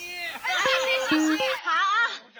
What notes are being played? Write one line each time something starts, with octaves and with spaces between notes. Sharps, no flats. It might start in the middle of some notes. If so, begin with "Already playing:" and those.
C5
D#4
C5